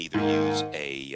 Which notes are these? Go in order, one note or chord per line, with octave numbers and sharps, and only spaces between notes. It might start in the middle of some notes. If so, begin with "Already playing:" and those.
G#2 D#3 A#3